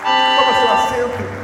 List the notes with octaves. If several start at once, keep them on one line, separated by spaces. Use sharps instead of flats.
G4 A5 B5